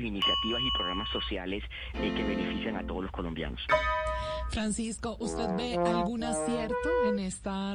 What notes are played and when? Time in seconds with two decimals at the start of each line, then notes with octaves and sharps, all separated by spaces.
0.22 C#6 F#7
1.94 F3 A3 C4
3.69 D#5 B5 D#6 G6 A6 C#7
5.21 E2
5.72 F3
6.21 D#3
6.71 B4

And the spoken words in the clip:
iniciativas y programas sociales eh, que benefician a todos los colombianos. Francisco, ¿usted ve algún acierto en esta